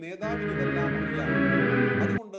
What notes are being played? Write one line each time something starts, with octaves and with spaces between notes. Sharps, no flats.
D#2 D#3 G#3
C#3 E3 G#3 D#4
D#2 D#3 A#3
C#3 E3 G3 C#4 E4
B2 G#3 B3 G4
G#2 E3 G3